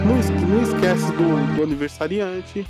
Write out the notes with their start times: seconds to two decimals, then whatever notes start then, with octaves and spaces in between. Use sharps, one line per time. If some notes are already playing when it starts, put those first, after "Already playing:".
Already playing: F2 D#3 G3 D4 G4
0.40 D#3 A3 D#4 G4 A#4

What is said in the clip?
Não, não esquece do, do aniversariante.